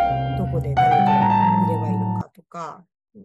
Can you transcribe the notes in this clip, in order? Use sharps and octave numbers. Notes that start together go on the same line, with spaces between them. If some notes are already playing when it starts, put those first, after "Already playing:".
Already playing: C2 F5 G5
C3
D#2
C#3
B2 F#5
G5
G3
A5
A2 A#5
A5
F3 A#5
A2
F#3